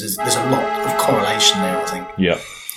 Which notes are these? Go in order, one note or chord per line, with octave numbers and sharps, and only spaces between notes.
A3 G#4 E5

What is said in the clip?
There's, there's a lot of correlation there, I think. Yeah.